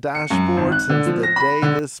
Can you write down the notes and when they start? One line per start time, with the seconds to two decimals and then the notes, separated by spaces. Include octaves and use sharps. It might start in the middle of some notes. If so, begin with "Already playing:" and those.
0.15 C#7
0.30 F#2
0.57 G#1
0.72 F#6
0.89 D3
1.06 F3
1.23 A#6
1.36 B5
1.62 D3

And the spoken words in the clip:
dashboard since the day this